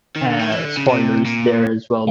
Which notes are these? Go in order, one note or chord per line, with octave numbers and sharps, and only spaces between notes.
D#3
D3
D#3
E3
D3
C#3
C3
A#2